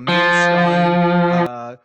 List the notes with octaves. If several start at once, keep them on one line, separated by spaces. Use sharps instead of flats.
F3